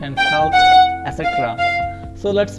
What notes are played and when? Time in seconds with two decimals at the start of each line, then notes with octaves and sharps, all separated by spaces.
0.18 G5
0.53 F#5
1.23 F5
1.58 F5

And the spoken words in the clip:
and health, etc. So let's